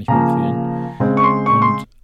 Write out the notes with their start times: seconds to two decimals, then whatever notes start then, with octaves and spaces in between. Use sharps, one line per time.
0.08 C#3 F3 A#3 A#5
1.00 C#3 G#3 C4
1.17 C#6
1.24 C6
1.46 C#6
1.62 C6